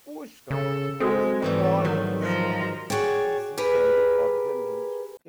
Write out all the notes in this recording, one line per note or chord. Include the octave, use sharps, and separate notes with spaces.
C#3 A4
G#3 C4 F#4 A4 C5
G#2 E3 G3 A3
D#3 F#3
F3 A#5
F#4 G#4 C#5 D5 G5
G4 G#4 A#4 B4